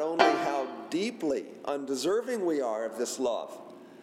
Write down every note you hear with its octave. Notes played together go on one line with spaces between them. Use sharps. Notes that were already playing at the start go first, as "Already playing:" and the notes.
E4 F4 G4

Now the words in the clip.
only how deeply undeserving we are of this love,